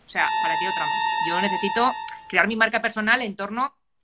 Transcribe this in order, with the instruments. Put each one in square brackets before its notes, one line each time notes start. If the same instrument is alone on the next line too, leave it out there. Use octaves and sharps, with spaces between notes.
[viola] A5 A#5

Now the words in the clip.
O sea, ¿para qué otra más? Yo necesito crear mi marca personal en torno